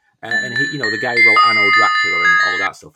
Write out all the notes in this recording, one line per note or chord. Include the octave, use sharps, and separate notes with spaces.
A6
A6
A#6
C7
D#6
A6
A6
G#6
A#6